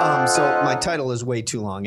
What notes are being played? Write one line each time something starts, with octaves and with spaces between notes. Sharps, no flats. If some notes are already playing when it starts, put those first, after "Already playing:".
Already playing: C4 D4 F4 A4 C5 D#5 F#5
C#4 D#4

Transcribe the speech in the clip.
Um, so my title is way too long.